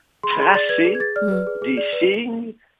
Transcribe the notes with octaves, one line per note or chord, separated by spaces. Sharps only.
G#4 C6
B5
G#4 C6
D5 A6
B4 G#6
G#4
G#6
G#4 A6
D5 F6
B4
G#4
G#4
D5
B4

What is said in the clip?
tracer mm. des signes